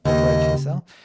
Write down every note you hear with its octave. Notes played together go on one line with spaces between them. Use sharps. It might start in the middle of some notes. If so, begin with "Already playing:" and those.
D#2 C#3 D#5